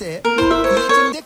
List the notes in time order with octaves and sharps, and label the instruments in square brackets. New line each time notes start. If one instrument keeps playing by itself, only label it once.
[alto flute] A#3 [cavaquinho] A#4
[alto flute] E4 [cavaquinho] C5
[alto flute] A#4 [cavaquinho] E5
[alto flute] C5 [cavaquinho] C#5
[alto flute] A#4 [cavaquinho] C5
[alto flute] A#4 [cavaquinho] C#5